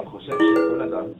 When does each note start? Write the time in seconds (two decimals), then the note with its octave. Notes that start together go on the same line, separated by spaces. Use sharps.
0.32 G#4
0.40 E4
0.48 G#4
0.56 B4